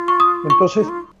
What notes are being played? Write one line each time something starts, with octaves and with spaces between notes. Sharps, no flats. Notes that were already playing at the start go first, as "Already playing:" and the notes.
Already playing: F4
C#6
D#6
C#6
D#4
F4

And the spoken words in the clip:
Entonces